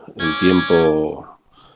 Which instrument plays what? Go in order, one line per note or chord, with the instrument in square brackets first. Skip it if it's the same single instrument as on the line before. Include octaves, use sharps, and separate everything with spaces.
[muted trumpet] C#4 [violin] D6 G#6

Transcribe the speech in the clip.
el tiempo